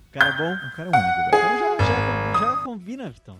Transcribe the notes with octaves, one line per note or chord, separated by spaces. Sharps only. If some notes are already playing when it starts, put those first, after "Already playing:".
G6
F#5
G#4
G#1
D#6